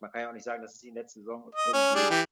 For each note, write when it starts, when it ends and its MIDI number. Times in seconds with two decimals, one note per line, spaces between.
1.55 1.73 75
1.73 1.95 61
1.95 2.07 55
1.95 2.07 62
1.95 2.07 68
2.11 2.21 52
2.11 2.21 67